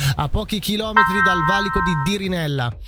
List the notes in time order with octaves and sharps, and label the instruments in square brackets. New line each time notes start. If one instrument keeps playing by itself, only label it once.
[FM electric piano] A#5 C6 E6 G6 A#6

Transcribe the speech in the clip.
a pochi chilometri dal valico di Dirinella.